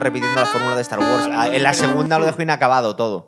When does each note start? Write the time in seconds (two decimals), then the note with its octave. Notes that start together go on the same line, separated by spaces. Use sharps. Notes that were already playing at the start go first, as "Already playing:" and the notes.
Already playing: D4
0.22 B4
0.36 G4
0.44 G#4
0.53 A4
0.61 A#4
1.00 D4 G#4
1.79 C4 G4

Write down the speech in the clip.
repitiendo la fórmula de Star Wars. Hablando Ah, en la segunda lo dejo inacabado todo.